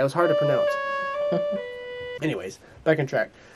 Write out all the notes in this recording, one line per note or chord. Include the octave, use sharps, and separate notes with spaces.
D5
C#5
D5
B4